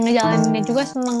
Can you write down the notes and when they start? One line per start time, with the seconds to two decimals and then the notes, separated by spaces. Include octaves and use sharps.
0.23 E3
0.32 D#3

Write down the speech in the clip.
ngejalaninnya juga seneng